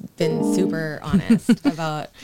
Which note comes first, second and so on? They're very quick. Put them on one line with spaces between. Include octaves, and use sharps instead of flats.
A#4 G#4 A#3 G#3 D4